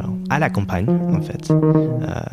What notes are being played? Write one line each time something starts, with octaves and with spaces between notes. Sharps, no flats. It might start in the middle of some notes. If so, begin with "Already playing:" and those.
Already playing: F#3
F3
F3
D#3
D#3
D#3
D#3
B2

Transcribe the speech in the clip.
à la campagne, en fait. Euh,